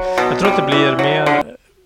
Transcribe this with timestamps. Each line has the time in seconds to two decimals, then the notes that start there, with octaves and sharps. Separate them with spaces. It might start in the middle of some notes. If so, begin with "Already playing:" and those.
Already playing: F#3
0.18 B2
0.45 G3
0.72 E3
0.99 F#3
1.26 D3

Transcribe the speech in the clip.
Jag tror att det blir mer